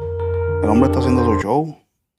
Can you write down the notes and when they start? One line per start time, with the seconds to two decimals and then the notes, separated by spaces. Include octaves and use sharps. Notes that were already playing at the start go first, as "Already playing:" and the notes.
Already playing: F2 D3 A#4
0.20 F2 A#4
0.34 A#4
0.48 D3
0.63 D4
0.76 F2 G4
0.90 A4
1.04 D3 C5
1.18 C5